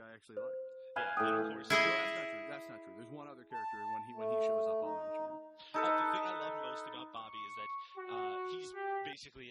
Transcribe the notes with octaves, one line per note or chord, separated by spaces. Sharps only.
C5
B4 F5 G#5
A2 G5 D#6
E4 G#4 D#5
A5
A3
D#4
D#4 A4 B4
C#6
F#4
G4